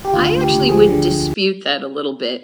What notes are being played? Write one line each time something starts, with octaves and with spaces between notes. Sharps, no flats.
G4
D2 F4
D2
G4
D2
F3 G#4
D3